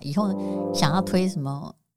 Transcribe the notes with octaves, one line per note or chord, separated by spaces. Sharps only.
G2 F3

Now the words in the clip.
以后想要推什么